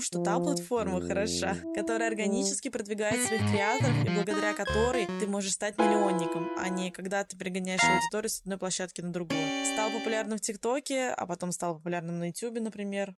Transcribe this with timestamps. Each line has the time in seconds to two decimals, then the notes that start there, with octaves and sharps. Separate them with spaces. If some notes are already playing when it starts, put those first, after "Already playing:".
0.13 F3
0.79 F2
1.62 E4
2.20 G3
3.11 B3
3.25 G4
3.39 G#2
3.55 A4
3.80 A#2 D3
4.07 F3
4.31 D#4 D#5
4.65 D2 C5 G#6
4.93 F4
5.09 F#3
5.78 E4 F4 B4 G#5
7.79 E2 F5 A#5
9.30 C#4 G4 D5